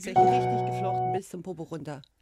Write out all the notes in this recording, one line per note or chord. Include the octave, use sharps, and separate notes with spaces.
B2 F#3 F#5